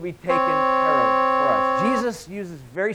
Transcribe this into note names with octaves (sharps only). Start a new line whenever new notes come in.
C4 C#5